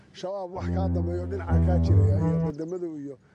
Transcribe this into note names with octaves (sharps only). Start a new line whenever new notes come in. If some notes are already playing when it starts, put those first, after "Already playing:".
F2
E2
G2
E3